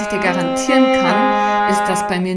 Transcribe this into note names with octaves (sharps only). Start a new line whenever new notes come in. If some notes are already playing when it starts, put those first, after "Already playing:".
Already playing: G#3
C4
C4
G#3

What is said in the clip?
ich dir garantieren kann, ist, dass bei mir